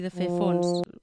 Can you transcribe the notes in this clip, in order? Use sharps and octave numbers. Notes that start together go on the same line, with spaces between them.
F3